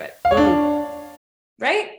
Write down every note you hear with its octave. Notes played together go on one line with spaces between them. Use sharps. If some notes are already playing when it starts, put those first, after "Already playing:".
F5
C#5
D4